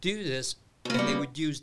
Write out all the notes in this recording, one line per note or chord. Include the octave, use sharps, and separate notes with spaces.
B2 G3 A#3 B3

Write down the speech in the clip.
do this, and they would use